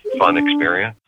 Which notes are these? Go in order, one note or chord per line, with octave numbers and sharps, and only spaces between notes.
G#4
C5
C4
G#4
D4